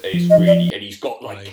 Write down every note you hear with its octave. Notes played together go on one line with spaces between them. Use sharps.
F3
D#5
F3
D5